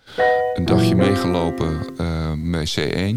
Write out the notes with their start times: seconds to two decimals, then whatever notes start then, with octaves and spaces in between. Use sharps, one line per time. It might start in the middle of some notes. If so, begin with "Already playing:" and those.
0.18 B4 D#5 F#5 A#6
0.66 A#2 E3 F#3 G4
0.99 C4 F4 G4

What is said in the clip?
een dagje meegelopen met C1.